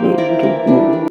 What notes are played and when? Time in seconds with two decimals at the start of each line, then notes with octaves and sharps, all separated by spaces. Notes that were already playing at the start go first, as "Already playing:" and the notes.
Already playing: A#3 C4 G4 C5
0.18 E4 A#4 D5
0.43 E3
0.67 G3 D4
0.93 A3